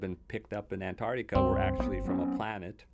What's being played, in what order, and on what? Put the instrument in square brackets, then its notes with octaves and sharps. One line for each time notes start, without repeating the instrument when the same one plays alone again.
[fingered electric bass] C#2 G2 [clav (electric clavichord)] C4
[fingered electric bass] A#1 D#3 B3
G1
F#3 B3 C#4